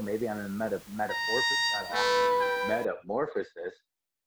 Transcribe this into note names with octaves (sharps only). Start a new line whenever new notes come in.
A#5
A3 B4
G5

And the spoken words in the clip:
Maybe I'm in meta metaphor uh, metamorphosis.